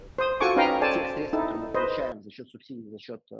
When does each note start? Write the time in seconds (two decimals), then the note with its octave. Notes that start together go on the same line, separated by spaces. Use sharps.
0.18 C5 D#6
0.40 F4 F#4 A4 G#5 C#6 D6
0.56 C#4 D#4 B4 F5 G5 A#5
0.81 A4 C5 D5 G#5 A5
1.33 D#4 E4 A4
1.75 B4 C5 D#5